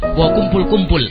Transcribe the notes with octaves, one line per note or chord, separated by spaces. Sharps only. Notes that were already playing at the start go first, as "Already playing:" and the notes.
E2 D#5
B2 F#3 A#3 E4 E5
B2
A#3 C#4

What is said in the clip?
bahwa kumpul-kumpul